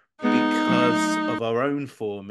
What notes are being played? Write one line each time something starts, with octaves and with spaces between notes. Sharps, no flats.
G#3 B3 D#4
F#3 A3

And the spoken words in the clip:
because of our own form.